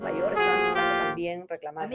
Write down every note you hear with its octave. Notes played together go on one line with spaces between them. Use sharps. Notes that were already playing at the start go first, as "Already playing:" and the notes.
Already playing: C#3 F#3 A#3
A2 F3 A#3 F#4 G#4
F4 G4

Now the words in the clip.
mayor estaba en su casa también reclamando.